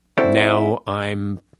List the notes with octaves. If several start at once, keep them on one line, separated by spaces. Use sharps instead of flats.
C4 E4 F#4 A4 C5 D5